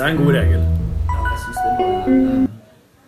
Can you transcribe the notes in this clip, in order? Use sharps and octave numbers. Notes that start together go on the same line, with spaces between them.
E3
E2
A#1
B5
F#6
F#5
F#4
C4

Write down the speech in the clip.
er en god regel. Ja, jeg syns det må være Mm.